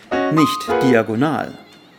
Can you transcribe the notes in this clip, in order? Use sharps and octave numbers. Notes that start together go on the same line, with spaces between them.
C#4 F#4 D#5
C6 D#6
A#3 F4 G#4 B4 F#5